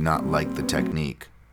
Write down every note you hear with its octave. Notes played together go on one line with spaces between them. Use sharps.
A#2 G3 C4
C4
B3 C#4
A2 F#3 C4